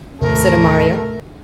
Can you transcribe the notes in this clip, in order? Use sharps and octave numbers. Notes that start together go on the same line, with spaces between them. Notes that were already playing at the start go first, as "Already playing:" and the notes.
D#2 A2 C3 F3 A3 A#4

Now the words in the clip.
said Omario.